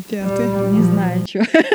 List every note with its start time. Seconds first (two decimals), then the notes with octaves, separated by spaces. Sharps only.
0.23 A#2 G3
0.70 F3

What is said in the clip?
Сказал... пятое. Не знаю, что.